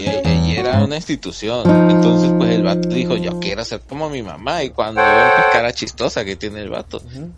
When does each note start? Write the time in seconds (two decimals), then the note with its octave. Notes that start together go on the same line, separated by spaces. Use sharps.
0.07 C#4
0.25 E2
0.58 F#4
0.73 G#2
1.65 F3 D#4
4.97 A4 C5 C#5 F#5 G5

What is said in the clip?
e- ella era una institución. Entonces, pues el vato dijo, yo quiero ser como mi mamá. Y cuando ven, pues cara chistosa que tiene el vato.